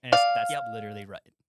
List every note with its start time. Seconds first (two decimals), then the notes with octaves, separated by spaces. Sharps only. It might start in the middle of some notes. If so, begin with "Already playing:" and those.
0.12 D5 F5